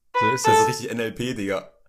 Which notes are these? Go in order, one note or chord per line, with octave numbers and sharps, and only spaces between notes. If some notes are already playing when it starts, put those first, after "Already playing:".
B4
A4